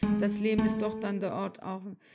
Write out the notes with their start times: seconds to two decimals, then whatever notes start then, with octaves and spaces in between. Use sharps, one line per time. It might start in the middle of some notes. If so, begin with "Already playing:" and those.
0.03 G#3
0.58 A3